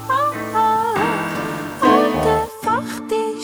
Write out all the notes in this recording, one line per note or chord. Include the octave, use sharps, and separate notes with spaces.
A3 D#4 B4
G1 E3 G#3 D#4
A3 B3 D#4
D#2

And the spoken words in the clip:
אה, אה. אל תפחדי